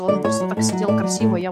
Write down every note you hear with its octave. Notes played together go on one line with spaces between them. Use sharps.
D3 F#3 D5
A2 C#5
F#3
A2
F#3
A2 D5
F#3
A2